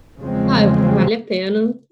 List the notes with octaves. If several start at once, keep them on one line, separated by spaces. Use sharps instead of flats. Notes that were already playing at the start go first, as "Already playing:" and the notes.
E2 C#3 F3 G#3 C4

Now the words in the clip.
Ah, vale a pena.